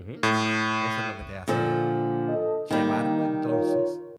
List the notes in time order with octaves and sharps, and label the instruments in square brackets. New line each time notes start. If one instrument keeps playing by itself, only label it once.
[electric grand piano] A2
[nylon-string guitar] A#2 D3 F3
[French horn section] A4 D#5
[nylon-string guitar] D#3 G3 [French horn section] A#3 D#4
[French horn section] F4 A#4 C#5